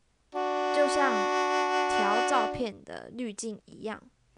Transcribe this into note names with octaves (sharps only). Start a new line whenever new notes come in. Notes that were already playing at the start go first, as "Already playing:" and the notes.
D4 F#4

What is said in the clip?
就像。调照片的滤镜一样，